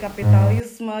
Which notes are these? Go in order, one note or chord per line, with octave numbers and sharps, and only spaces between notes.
G#2